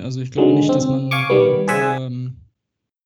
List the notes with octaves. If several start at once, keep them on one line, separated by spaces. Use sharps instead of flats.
D3 D#3 F#3 G#3
C4
F5 G#5 C#6 D6
D#3 G3 B3
G#4 C5 D5 E5 F#5 G#5